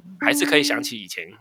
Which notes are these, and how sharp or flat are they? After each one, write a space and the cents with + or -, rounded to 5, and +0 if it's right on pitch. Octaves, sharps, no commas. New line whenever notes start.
D4 -20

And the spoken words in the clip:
还是可以想起以前